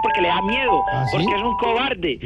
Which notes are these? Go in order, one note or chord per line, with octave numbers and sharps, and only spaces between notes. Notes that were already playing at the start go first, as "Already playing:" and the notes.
Already playing: A5
D5
B5
D5
G5 B5
D5
F#5
B5
B5
G4